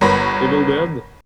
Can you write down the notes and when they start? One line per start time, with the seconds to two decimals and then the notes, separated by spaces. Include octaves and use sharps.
0.01 G1 B3 A#4 C#5 B5 A#6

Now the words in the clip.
Evil Dead?